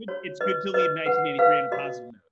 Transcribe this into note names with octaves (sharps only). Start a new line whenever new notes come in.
F#4 C#5
B4 D#5
B4 D#5
B4 F#5
B4 F5
F#4 D#5